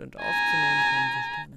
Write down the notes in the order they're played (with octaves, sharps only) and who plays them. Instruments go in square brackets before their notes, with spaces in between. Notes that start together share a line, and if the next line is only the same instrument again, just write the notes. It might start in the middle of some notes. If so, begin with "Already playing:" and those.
[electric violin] G#5 A#5